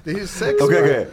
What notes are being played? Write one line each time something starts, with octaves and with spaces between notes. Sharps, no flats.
G#4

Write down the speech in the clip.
Det är ju sex Okay, bara. okay.